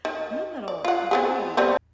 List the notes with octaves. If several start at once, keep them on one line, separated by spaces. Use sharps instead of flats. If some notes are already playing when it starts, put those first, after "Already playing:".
D#3
D5
F4 F#5
B3 C4 G#4
G3 B3 C4